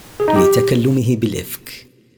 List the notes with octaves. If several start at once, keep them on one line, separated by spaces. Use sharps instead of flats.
G#4
D#4
G4